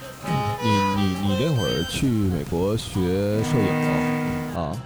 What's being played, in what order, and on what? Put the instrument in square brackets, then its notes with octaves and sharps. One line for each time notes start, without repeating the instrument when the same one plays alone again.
[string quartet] G#3
B4
G4
C5
G6
[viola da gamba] D#3 B3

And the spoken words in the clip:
你你你那会儿去美国学摄影啊？